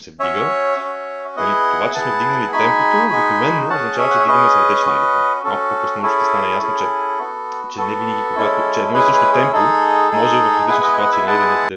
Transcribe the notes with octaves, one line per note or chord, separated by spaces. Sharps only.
C#4 F#4 C#5 E5
C#4 F#4
B3 E4 G#4 D#5 F#5
B3 E4 G#4 F#5 A5
G#3 D#4 F#4 G#5 B5
G#3 D#4 F#4
C#4 G#4 F#5 A5
C#5 E5
F#5
E5
C#4 G#4 B4 D#5
C#4 F#4
C#4 F#4 A4
C#4 E4 G#4 A4
C#4 E4 G#4
B3 F#4
B3 F#4 A4
G#3 C#4 E4
G#3 C#4 E4 G#4 B4
G#4 B4
G#4
G#3 D#4 G#4 A4
G#3 D#4 G#4
G#3 B3 E4 G#4 B4
B4 D#5
G#5
D#5 F#5
E5 G#5
G#3 B3 E4 G#4 F#5 A5